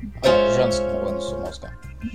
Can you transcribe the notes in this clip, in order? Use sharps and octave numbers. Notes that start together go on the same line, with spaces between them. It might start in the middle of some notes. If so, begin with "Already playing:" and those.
G#3 C#4 F4 C5 C#5 E5